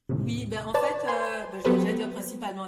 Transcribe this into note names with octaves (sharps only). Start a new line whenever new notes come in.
D#2 A2 C3
B4 C#5 D5 A5
B4 C5 G#5 C6 G#6
F#3 B3 G4 A4 B4 C5